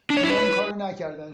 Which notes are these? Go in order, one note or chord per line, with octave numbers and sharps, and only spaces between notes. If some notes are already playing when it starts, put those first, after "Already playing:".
D4
C#5
E4
B4